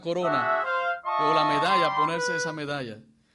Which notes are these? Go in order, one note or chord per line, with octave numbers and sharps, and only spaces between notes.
D4 F#4 G#4 E5
C5 F5
F4 D#5 E5 A5 C#6 D#6
G3 C6
B4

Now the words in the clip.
corona o la medalla, ponerse esa medalla.